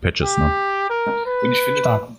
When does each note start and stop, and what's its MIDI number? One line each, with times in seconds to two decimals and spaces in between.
0.23 0.85 67
0.90 1.23 70
1.26 2.04 71